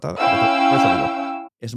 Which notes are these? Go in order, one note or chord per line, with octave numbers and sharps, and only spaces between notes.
C#4 E4 F5 G5 E6